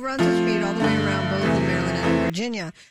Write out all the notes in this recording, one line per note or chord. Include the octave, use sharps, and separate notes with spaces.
F3 A3 C4 F4
G2 D3 A3
E2 C3 E3 A3
E2 E3 A3 C4 E4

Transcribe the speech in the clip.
runs at speed all the way around, both in Maryland and in Virginia.